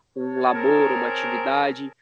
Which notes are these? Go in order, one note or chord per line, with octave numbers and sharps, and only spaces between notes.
C#5 A5
C4 G#4 A#4